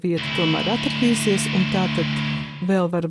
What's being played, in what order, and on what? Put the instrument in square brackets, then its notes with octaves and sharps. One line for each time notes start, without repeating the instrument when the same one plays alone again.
[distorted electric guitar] D2 E4